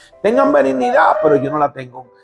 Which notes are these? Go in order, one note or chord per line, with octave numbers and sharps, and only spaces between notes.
D#5
F#5
D#5
D5
D#5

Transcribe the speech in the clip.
Tengan benignidad, pero yo no la tengo.